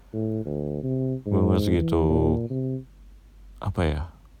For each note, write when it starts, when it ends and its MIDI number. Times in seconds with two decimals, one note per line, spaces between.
0.14 0.43 45
0.46 0.82 38
0.83 1.14 48
1.26 1.73 44
1.77 2.09 52
2.09 2.46 46
2.50 2.76 48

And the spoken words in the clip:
Gue segitu apa ya